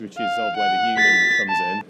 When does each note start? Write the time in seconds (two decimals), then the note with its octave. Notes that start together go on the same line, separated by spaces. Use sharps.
0.18 F5
0.57 F#5
0.97 A6 B6
1.49 A5